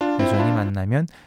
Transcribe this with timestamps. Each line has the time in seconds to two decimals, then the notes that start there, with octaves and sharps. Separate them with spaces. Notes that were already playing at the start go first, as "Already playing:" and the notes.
0.01 D4 F4
0.19 C4 E4
0.34 E4
0.39 D4 F4